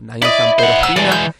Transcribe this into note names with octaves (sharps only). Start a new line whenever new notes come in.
E4 D5 D#5
C5 F#5
E6
E3 G#3 D5
G6